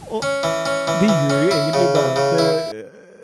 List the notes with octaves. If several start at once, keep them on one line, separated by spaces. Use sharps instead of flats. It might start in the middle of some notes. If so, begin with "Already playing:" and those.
C#4
E3
C#4
E3
E3
C#4
E4
C#3
E3
C#3
E4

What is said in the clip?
Og de gjør jo egentlig bare at uh,